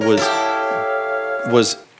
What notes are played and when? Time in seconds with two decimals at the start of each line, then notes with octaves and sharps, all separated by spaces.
0.01 A#4 C#5
0.17 E4 G4 A4 F5